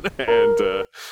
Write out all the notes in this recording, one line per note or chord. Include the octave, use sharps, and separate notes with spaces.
A#4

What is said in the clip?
and uh,